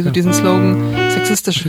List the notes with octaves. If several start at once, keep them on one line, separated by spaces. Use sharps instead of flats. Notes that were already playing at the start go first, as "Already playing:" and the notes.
A2 D4
A#2
F#4